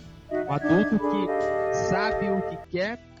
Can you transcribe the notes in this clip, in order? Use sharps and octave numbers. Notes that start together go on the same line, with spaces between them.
D#4 F#4 D#5 E5
D5 F#5
D4 D#4 E5 G#6
D4 G#4 A4 B5
G4 A4 D#5 F5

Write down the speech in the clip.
um adulto que sabe o que quer